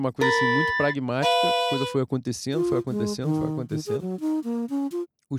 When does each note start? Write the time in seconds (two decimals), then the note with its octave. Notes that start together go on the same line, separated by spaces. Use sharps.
0.21 A#4 B5 A6
1.22 B4 F5
2.54 F4
2.89 G#3
3.23 D#3
3.70 D#3
3.86 G#4
4.01 F#3
4.20 D#4
4.44 A#3
4.70 C#4
4.92 F4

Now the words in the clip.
uma coisa assim muito pragmática, coisa foi acontecendo, foi acontecendo, foi acontecendo o